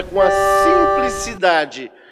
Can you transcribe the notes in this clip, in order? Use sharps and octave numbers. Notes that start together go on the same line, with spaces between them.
G4 D5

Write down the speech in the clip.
com a simplicidade